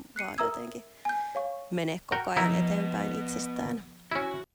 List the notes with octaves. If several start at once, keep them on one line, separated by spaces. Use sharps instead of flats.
F#6 C7 C#7 D#7
A#4 E5 A#5 D#6 E6 G#6
G#5 G6
C#5 F5 C#6
F#4 A#4 G5
F3 B3 D#4 E4 A#4 D#5
C#4 E4 F#4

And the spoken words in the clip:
vaan jotenkin mene koko ajan eteenpäin itsestään.